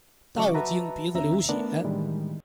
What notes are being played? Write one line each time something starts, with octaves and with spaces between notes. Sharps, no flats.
C#3 F#3 F#4 D#5 C#6 D6
F#4 B4 E5 A5 A#5
D#2 C#4 E5 A#5
A3 B3 D4 A#4
A2 D#3 E3 G3 G#3